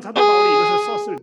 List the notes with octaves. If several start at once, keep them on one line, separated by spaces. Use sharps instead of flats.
G#4